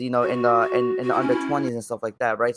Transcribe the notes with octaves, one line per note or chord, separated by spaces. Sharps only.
F#4
F#4
F#4
E4
C#4
E4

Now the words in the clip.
You know, in the in, in the under twenties and stuff like that, right?